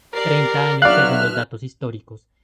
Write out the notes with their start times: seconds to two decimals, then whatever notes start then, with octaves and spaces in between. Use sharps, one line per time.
0.14 G4 A#4 D5 C7
0.82 B1 F#3 D5 E5 F5 F6 F#6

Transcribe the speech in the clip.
30 años según los datos históricos